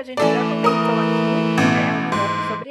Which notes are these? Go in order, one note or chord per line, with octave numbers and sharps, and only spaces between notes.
E3 A3 C#4 A4 D5
A#4 D#6
A1 B2
G#2